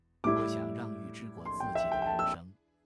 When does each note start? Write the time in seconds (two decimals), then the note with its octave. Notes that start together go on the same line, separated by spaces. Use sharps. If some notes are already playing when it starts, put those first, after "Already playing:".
0.24 A2 G3 E4 D6
1.46 C6
1.60 G5
1.75 E5
1.92 G5
2.02 G5
2.06 A5
2.19 E6